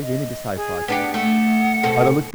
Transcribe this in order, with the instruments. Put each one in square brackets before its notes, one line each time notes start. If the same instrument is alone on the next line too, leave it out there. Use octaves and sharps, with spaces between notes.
[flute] D#5
G#4
[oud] B3 D4 G4 [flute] F#5
[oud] A3 [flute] F#5
[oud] B2 C4 A4